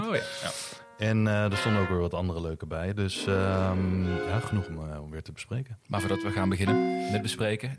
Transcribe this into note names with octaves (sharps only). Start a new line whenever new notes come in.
A#3 C#5
B2 F#3 C4 F4
D#3 A3 B3 D4 G4 C5
D4 F4 G#4 C5 F5 F#5
E4
F#3 C4 F#4 F5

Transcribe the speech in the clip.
Oh ja. ja. En eh, er stonden ook weer wat andere leuke bij. Dus ehm, ja, genoeg om, om weer te bespreken. Maar voordat we gaan beginnen met bespreken.